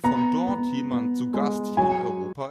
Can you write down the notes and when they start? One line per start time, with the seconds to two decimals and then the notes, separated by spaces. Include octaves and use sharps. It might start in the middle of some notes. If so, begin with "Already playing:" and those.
0.04 B3 A#5
0.47 B3
0.91 B3
1.34 G#3
1.77 F#3 G#5